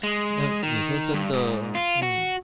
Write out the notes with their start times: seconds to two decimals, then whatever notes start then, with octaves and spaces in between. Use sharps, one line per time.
0.03 G#3
0.63 D#3
1.14 G2
1.33 G#2
1.75 F4
2.03 F#4